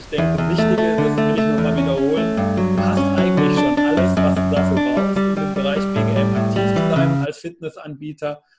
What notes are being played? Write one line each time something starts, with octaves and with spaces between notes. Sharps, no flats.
E2
E2
A3
A3
D3
A3
A3
E2
C#4
C#4
A3
G2
F#3
G2
C#4
F#3
D3
D4
D4
F#2
F#2
F#2
F#2
D4
G3
G3
G3
G3
G3
A2
G3
A2
G3
E3
C#3